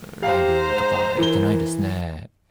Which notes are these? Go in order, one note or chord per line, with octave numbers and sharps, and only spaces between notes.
G4 C5 F5 A#5
G#2
E3 A#4 G7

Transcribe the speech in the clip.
ライブとか行ってないですね。